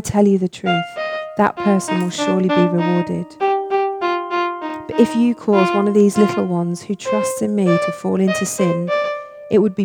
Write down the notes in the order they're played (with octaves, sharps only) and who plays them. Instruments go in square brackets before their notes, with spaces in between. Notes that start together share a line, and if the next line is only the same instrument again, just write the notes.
[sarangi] F5
D#5
F4
D#4
D4
D4
D#4
G4
G4
F4
F4
D#4
D#4
F4
F4
C5
D5
D#5
C5
D5